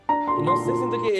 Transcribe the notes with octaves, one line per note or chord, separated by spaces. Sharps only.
D4 A#5
C6
A#2
C6
A#2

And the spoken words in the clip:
no sé, siento que